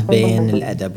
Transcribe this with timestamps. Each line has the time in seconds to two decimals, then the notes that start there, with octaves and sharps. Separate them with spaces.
0.09 G3
0.24 F#3
0.38 E3
0.53 C3